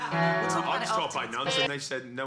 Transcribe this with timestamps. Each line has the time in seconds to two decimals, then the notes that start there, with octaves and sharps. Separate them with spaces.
0.11 E3 F#3
1.46 A#3 C4